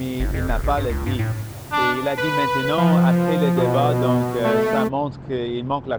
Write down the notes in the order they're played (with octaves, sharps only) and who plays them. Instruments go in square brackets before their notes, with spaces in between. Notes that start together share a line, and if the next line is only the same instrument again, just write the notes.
[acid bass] G1
F2
D1
A#1
G2
C#2
G2
A2
[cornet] D4
[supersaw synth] B4
F3
B2
A3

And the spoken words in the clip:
il n'a pas le dit. Et il a dit maintenant, après le débat, donc euh, ça montre qu'il manque le